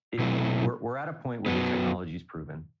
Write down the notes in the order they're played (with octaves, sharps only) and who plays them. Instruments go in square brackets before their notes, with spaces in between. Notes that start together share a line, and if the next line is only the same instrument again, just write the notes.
[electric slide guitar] B2 F#3 A3 C4 E4
F#2 F#3 B3